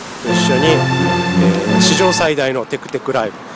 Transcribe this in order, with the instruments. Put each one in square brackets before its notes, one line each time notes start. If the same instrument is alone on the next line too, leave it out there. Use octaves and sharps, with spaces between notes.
[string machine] A2 F3 A5
F2 C3 F3
F#2
F3
F#2 F3
A2 F#3 A5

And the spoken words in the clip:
と一緒に、えー史上最大のテクテクライブ。